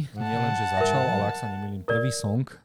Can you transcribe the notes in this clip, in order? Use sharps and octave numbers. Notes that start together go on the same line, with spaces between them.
F#5 A5
A#4 E5
A#4 D5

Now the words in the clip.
Mm-hmm. Nie len, že začal, mm-hmm. ale ak sa nemýlim, prvý song,